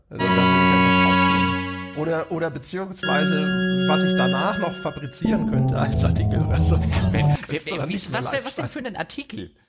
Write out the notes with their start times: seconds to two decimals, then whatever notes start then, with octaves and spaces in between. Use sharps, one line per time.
0.20 F#2 C#4 B5
3.03 F#3 F6 G#6
5.24 A3
5.53 C3
5.73 A2
5.93 E2
6.16 G#2
6.36 D#3
6.50 E2
6.74 A2
6.96 F#2
7.14 D3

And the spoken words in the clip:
Also da würde ich einfach draufgehen. Oder, oder beziehungsweise, was ich danach noch fabrizieren könnte als Artikel oder so. Wenn, wir, wie, was was denn für ein Artikel?